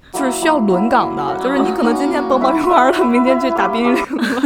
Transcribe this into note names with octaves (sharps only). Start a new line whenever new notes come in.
F#3 A#3 E4
F#3 A#3 E4
F#3 A#3 E4
F#3 A#3 E4
A#3 C#4 F#4
A#3 C#4 F#4
A#3 C#4 F#4
A#3 C#4 F#4
E4 B4 E5
E4 B4 E5
E4 B4 E5
E4 B4 E5
A#3 C#4 G4 B4
A#3 C#4 G4 B4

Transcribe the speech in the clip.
就是需要轮岗的，就是你可能今天崩爆米花了，明天去打冰激凌了。